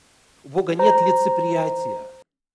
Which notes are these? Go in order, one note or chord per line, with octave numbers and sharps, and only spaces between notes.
C5 A#5